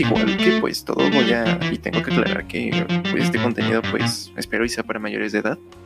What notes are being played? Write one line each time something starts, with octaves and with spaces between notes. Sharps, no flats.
A#2
A3
G3
A3
G3
A3
G3
F3
E3
E3
F3
G3
F3
F3
G3
F3
A2
A2
G2
A#2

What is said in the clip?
igual que pues todo voy a y tengo que aclarar que pues este contenido pues espero y sea para mayores de edad.